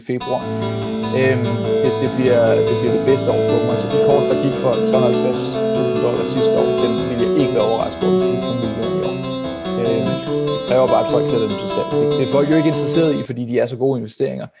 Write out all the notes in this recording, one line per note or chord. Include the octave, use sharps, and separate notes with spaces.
B3
A1
G3
A2
B3
A1
G3
A2
B3
A1
G3
A2
B3
A1
G3
A2
D4
C2
A3
B2
D4
C2
A3
B2
D4
C2
A3
B2
D4
C2
A3
B2
C4
E2
F#3
C3
C4
E2
F#3
C3
C4
E2
F#3
C3
C4
E2
F#3
C3
E4
D3
C4
G3
E4
D3
C4
G3
E4
D3
C4
G3
E4
D3
C4